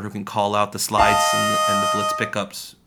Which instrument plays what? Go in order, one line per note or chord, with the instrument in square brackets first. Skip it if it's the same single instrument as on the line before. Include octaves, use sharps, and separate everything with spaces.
[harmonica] D#5 [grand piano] F5 A5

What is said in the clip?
who can call out the slides and the, and the blitz pickups